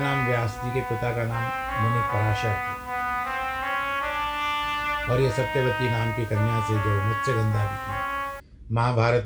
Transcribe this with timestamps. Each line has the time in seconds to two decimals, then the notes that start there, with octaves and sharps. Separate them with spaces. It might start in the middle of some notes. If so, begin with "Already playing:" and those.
Already playing: B3
0.53 B3
1.31 C4
1.69 C#4
2.07 B3
2.85 B3
3.25 C4
3.63 C#4
4.02 D4
5.18 D#4
6.34 D4
6.73 C#4
7.51 C4
7.89 C#4